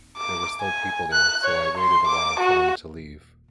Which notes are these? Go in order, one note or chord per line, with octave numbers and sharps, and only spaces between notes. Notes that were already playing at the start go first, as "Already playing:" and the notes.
D6
G#5
F#6
C#5
C6
D6
F#4